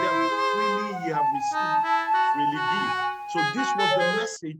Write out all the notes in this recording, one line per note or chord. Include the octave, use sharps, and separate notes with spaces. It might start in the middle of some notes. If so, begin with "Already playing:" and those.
Already playing: E4 C5
G#4
F#5
A5
G#5
D#4 A5
E4
F#4
F#4
A5
G#5
F#5
G#5
G#4
F#4
A4
C#5
G#4 C5
A4